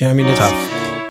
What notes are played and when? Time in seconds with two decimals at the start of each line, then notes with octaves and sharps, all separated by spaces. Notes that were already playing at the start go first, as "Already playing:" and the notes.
0.20 F#3 C#4 D#4 D5
0.67 A#2 D3 E4 C#5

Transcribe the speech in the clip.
Yeah, I mean, it's Tough.